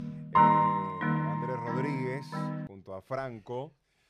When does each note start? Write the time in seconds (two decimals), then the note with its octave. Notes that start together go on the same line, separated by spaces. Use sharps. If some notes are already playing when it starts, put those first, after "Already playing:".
Already playing: D#3 G3 A#3
0.35 D#3 G3 A#3 D#4 A#5 C6
1.01 D#3 G3 A#3 D#4
1.67 D#3 G3 B3 D#4
2.32 D#3 G3 B3 D#4